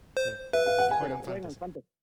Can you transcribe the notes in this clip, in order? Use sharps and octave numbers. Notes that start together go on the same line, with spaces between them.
C5
B4 E5
F5
F#5
G#5